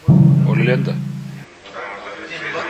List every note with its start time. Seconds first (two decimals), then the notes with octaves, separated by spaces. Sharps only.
0.08 C#3 E3 F#3 G3